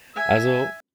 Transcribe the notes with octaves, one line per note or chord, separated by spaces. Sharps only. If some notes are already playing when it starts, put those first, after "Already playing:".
E5 G#5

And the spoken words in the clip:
Also